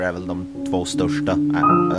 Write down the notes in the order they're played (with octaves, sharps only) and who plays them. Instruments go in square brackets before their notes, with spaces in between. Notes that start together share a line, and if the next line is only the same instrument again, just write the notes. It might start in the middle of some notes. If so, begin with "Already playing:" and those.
[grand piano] C#4
C#4
D3
D3
D#6
F3 E6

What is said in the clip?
är väl de två största, eh,